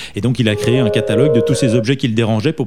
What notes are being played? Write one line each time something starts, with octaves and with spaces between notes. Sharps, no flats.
G#4
C5
D#5
C#5
A#4
C5
C#5
C#5